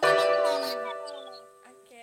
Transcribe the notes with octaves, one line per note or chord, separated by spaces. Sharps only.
G4 B4 D5 E5